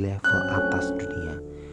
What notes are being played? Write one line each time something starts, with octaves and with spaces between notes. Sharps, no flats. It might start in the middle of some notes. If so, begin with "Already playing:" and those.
F#3 C4 C#4 F#6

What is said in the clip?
level atas dunia